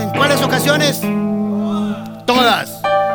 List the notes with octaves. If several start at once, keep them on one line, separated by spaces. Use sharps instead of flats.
D#3 F#3 B3 G#4 A#4 C#5
G#3
A#3 C#4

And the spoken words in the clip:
¿En cuáles ocasiones? Todas.